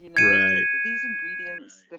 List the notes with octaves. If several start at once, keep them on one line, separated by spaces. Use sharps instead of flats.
G#6 C#7 D#7